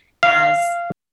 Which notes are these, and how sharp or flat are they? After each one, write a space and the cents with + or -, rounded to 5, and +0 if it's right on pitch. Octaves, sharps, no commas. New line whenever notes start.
F5 -15